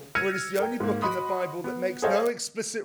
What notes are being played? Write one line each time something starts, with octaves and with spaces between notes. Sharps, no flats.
E6 F6 G#6 A#6 C#7 D#7
A#4 G5
G#2 A#3
F#4 D#5 F#5 B5 C6 D#6
B3
G#4 A4 C5 C#5 D#5 F5